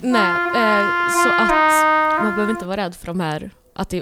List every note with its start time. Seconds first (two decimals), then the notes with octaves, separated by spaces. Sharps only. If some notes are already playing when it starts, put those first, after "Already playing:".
0.13 F4
0.47 F4
1.16 F4
1.49 D#4
2.18 F4